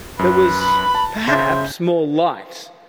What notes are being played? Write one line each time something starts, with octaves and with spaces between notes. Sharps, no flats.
F#2 B4
B5
A5
C#3 C5 E5 G6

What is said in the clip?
that was perhaps more light